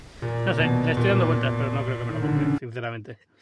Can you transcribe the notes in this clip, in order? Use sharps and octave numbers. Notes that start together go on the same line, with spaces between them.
A#2
B2
A#2
D#3
D3
C#3